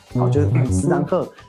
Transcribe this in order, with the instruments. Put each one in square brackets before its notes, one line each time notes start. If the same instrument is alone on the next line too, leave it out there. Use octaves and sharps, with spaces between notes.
[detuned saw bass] B2
G2
B2
F#2
F3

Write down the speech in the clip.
好，就是十堂课